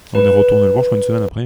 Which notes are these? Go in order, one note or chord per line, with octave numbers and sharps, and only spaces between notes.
B4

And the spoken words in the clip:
On est retourné le voir, je crois, une semaine après.